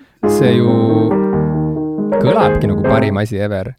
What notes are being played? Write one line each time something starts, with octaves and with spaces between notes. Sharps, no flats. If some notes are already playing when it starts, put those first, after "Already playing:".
G#2 F4 G#4
G#2
C4
D#3
G3 G4 A#4
D#2
D#3
D#3
G#3
A#4 C#5
G#3
A#4 C#5
D#2 G#4 C5
G#3
C3 G#4 C5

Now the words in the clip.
see ju kõlabki nagu parim asi ever.